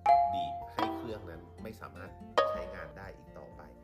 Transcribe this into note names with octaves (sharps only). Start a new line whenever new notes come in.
F5 G#5
E4 G4
C#5 D#5